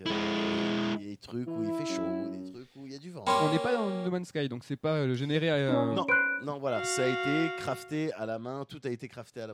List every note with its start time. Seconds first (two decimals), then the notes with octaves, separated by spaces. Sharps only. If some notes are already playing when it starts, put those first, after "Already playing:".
0.06 G#3 E4
1.47 E3 E4
1.89 F#2
3.27 A#3 C#4 G4 G5 B5 C6
5.69 C#4 D#4
6.09 B4 C5 F#6 D7
6.70 F#4 F5